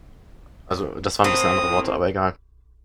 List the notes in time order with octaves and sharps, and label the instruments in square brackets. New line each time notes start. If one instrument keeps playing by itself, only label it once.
[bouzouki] A2 A#3 C4 [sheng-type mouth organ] D#6